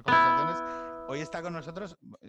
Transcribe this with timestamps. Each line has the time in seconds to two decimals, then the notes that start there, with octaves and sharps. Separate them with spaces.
0.08 B3 E4